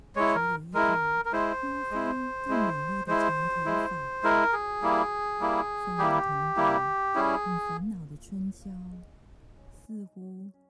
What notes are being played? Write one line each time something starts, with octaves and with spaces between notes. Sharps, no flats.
G#3 E4 C#5
A#4
G#3 E4 A#4
A#4
G#3 E4 C5
G#3 E4
G#3 E4
G#3 E4 C5
G#3 E4
G#3 E4 A#4
G#4
G3 A#3 E4
G3 A#3 E4
G3 A#3 E4 G4
G3 A#3 E4
G3 C#4 E4 G#4